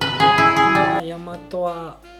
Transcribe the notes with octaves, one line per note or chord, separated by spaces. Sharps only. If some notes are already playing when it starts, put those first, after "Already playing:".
B4
G#4
E4
G#4
G3